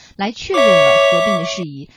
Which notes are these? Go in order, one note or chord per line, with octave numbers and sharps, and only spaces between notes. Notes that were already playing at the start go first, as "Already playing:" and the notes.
C#5 E5 D6